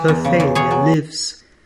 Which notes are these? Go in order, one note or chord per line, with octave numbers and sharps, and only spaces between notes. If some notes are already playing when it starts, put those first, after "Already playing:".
Already playing: E3 B4
E2
C#3
E2
E2 G#4 C#5
F#3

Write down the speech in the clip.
her failure lives,